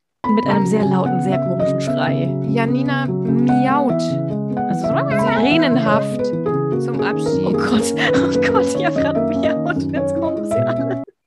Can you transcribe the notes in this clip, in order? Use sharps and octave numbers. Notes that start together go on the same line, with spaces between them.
B3 B5
C#3
A#5
F#3
G#5
C#3
B3 F#5
C#3
E5
F#3
D#5
C#3
B3 E5
C#3
F#3
C#3
B3
C#3
F#3
C#3
G#3 F#5
B3
E3 E5
C#3
G#3
B3
F#5
E3
E5
C#3
G#3 E5
B5
B3 A#5
G#5
F#5
E3 E5
C#3
C#5
G#3 D#5
B3
B4
E3
G#4
C#3
A#3 F#4
C#4
G#4
D#3
A#4
F#2
A#3 G#4
C#4
A#4
D#3
B4
F#2
A#3 B4
A#4
C#4 B4
D#3 C#5
F#2 D#5
A#3 E5
C#4
D#5
D#3
F#2
C#4 C#5
E4
D#5
G#3
E5
B2
C#4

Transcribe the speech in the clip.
Mit einem sehr lauten, sehr komischen Schrei. Janina miaut Also so, sirenenhaft zum Abschied. oh Gott, oh Gott, ich habe gerade miaut und jetzt kommen sie alle.